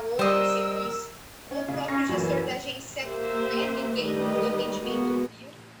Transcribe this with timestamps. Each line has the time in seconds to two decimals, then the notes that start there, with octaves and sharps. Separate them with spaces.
0.19 G3 A#4 C5 D#5 E6
1.51 C#4
1.68 C#3
1.88 C#4 C#6 A#6 C7
2.09 F#2 A#2 E3 F#3
3.01 A#3 G4 C5 E5
3.94 D#3 G3 A3 G4 B4 D#5
4.78 G#3 A#3 B3 F#4